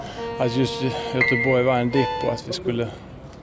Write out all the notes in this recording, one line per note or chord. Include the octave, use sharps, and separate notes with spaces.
A#3
B6 C7
B4 A5